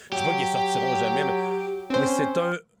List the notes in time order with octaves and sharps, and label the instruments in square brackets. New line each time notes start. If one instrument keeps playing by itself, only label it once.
[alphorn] F#3 [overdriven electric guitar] G4
[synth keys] C4 C5 [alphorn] C#4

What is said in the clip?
Je sais pas qu'ils sortiront jamais, mais mais c'est un.